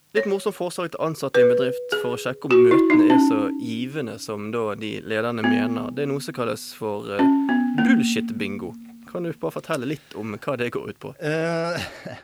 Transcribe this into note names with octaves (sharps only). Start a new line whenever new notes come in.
C#5
B4
G#4
F#4
E4
D#4
C#4
B3
C#4
B3
A#3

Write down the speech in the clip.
litt morsomt forslag til ansatte i en bedrift for å sjekke om møtene er så givende som da de lederne mener. Det er noe som kalles for uh, bullshit-bingo. Kan du bare fortelle litt om hva det går ut på? Uh,